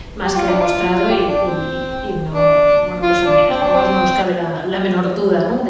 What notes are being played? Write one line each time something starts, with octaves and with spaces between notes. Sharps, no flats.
G4
F4
D4
F4
F4
G4
D4
C4
D4
F4
D4
C4
D4
C4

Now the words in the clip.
más que demostrado y, y, y no, bueno, pues a algunos no nos cabe la, la menor duda ¿no?